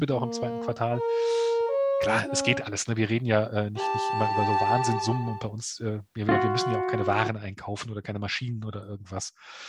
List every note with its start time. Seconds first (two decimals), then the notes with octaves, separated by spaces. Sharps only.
0.12 A#3
0.92 A#4
1.69 C#5
2.25 C#4
3.76 G4 A5
6.29 F4 F#4